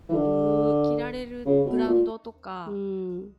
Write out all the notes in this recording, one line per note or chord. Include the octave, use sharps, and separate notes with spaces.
E3
D3
C#3
B2
A#2